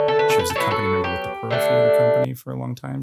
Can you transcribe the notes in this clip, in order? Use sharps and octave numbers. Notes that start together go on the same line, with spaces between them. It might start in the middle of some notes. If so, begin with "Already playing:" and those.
Already playing: D3 F#3 A3
A4
B4
A4
B4
A4
F#3 B3 E4 B4
F#4 A4
G4
D3 A3 D4